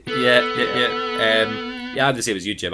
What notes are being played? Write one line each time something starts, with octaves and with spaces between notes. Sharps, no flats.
B3 A4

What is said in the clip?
Yeah, yeah, yeah. Um, yeah, I'm the same as you, Jim.